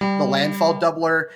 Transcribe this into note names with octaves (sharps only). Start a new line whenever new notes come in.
G3